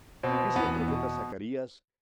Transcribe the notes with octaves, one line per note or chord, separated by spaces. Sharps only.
B2 C4
E2 B3
B2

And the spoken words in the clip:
Dice el profeta Zacarías,